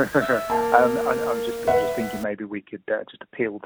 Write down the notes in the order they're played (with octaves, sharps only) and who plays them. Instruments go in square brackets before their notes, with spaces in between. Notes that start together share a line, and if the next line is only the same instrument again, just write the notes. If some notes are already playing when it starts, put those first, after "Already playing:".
[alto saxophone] E5
[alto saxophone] A#3 [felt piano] A5
[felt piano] B4 E5 F#5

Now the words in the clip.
um, I, I was just I was just thinking maybe we could uh, just appeal